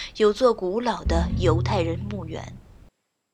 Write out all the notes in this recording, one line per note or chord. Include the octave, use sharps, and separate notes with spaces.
D2 F3
F2 B2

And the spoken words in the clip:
有座古老的犹太人墓园。